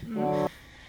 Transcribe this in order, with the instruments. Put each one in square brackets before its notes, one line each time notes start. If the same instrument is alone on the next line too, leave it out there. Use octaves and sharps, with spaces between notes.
[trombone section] D3 F#3